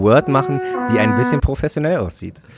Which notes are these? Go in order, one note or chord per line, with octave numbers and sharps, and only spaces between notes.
F#4
B3